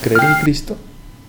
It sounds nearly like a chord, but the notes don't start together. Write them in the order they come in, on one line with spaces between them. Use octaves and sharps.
F6 G5 C7